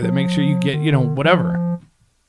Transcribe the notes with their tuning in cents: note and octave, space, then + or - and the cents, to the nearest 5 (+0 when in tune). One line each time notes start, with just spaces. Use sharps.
F3 +45
D3 +45
F3 -15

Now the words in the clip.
That make sure you get you know whatever.